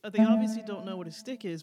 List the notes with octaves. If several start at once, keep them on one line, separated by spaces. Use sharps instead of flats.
A3